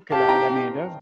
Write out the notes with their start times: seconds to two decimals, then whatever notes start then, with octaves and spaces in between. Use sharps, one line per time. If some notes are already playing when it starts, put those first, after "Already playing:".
0.12 G4 F5 A5
0.23 A5
0.29 G5 A#5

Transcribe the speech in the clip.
que la, la main-d'œuvre.